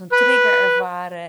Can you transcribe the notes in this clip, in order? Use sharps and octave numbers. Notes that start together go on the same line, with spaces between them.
B4